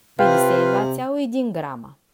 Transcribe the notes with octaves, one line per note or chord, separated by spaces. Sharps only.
C3 F4 B4 F5 G5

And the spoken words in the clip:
52,1 грама,